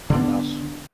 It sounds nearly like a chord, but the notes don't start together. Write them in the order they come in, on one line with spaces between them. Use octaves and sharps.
D3 D4 B3